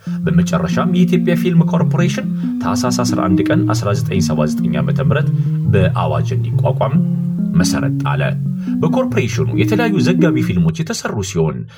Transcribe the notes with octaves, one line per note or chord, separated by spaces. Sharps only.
F3
F3
F3
A#3
F3
A#3
F3
F3
C#3
G#3
F3
B3
B3
F#3
D#4
D#4
A#2
A#2
D#3
A#3
A#3
F3
C#3
C#3
D#3
D#3
B2
B2
A#2
A#2
C#3
C#3
F3
F3
G#3
C#4
C#3
C#3
F#3
F#3
B3
B3
A#2
A#2
D#4
F3
B3
D#4
F3